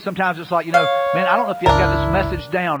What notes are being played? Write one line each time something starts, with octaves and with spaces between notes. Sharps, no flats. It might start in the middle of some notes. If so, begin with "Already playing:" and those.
C#5 F5
G1 C#2 D4 E4 A#4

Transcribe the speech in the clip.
Sometimes it's like, you know, man, I don't know if I've got this message down.